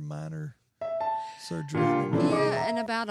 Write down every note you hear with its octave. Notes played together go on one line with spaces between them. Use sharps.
E5
A5
A#2 D3 A#3 F4 G4
A2 E3 F3 A3 C4 D4
G#4 D#5 D6
E5 A#5